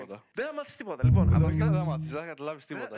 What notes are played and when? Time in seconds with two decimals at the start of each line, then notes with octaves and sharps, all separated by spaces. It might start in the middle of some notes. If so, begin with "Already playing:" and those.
1.04 B2
1.11 F#2
1.19 F3
1.27 F2
1.35 D#3